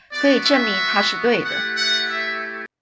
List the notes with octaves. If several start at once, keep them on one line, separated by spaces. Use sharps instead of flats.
B3 F#4 D5
E5
A3 E4 G4 F#5
F#5
E5